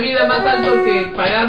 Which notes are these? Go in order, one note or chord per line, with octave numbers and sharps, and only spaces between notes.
D#5
A#4
G4
F#4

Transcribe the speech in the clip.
vida más alto que pagar